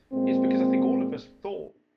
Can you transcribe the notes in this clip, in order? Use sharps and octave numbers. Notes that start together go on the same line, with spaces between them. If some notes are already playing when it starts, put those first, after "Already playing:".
A#2 G#3 C4